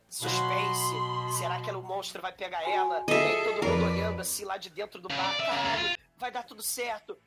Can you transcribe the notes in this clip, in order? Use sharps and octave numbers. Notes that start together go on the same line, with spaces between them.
B2 F#3 F#4 F5 B5 C6
F#4 G#5 C6
F4 G#4 A4 D#5 E5
F2 A#4 B4 D5
C#3
D5
E5
C#3
D2
F4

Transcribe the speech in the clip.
Suspense. Será que ela- o monstro vai pegar ela? E aí todo mundo olhando assim lá de dentro do bar. Caralho, vai dar tudo certo.